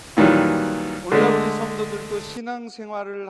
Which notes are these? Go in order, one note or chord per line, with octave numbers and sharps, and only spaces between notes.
A#2 D#3 E3 F#3 G3
D3 G#3 A3